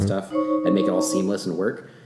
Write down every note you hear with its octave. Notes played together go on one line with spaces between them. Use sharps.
D#4 C5 C#5 C#6